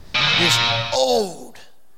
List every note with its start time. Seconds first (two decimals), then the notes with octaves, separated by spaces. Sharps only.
0.15 B2
0.21 D3
0.26 A#3
0.32 F#3
0.38 A#2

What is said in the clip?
this old,